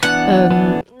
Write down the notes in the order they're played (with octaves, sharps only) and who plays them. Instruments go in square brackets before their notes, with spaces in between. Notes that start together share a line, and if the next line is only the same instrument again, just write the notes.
[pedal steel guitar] E3 B3 D4 [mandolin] F#5
[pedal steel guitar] E3 B3 D4